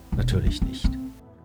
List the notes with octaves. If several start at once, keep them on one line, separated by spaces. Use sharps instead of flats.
E1
F#2
D4
C4
C4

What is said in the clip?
Natürlich nicht.